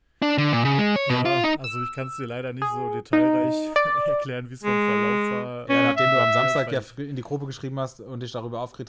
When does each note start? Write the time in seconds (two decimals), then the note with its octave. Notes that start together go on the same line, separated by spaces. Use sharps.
0.22 D4
0.38 D3
0.53 A#2
0.65 C#3
0.78 G#3
0.96 C#5
1.10 B2
1.25 F4
1.44 D#4
1.64 E6
2.62 G#4
3.13 D#4
3.76 D5
4.63 G#3
5.70 C#4
5.97 E5